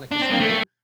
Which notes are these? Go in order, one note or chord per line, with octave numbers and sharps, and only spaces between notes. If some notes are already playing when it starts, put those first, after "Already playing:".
D4
C4
A#3
A3